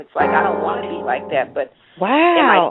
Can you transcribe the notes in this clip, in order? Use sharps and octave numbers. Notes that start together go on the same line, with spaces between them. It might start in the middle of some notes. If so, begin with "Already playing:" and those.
F#2 F3 G3 G#3 F4 A#4